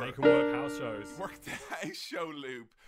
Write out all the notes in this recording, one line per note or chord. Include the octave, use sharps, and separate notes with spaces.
D4 A#4